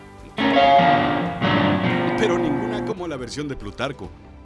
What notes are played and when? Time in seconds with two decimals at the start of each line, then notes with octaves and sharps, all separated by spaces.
0.38 A3 C#4 A#4
0.53 C#5 F5
0.78 D3 F3 A#3 B3
1.41 G2 A#2 D3 F#3 A3
1.83 B2 F3